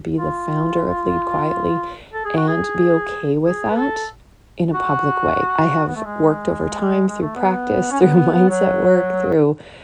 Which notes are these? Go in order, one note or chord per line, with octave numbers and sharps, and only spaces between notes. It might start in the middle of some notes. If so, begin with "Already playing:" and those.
F4
A4
G#4
F#4
G#4
G#4
B4
A4
F#4
B3
A3
G#3
G#3
A3
B3
C#4
B3
B3
B3
F#3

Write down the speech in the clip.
be the founder of Lead Quietly, and be okay with that in a public way. I have worked over time through practice, through mindset work, through